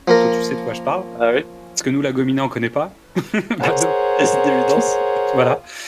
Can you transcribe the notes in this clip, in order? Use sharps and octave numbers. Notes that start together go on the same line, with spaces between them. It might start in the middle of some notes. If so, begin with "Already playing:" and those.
F3 A#3 A#4
G#4 A#4 C5 C#5 F#5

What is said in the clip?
Toi, tu sais de quoi je parle? Ah oui, parce que nous, la gomina, on connaît pas. Bah, de- c'est d'évidence. voilà.